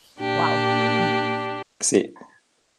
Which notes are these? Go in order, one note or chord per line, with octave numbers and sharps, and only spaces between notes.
A#2 A#3 D4 G4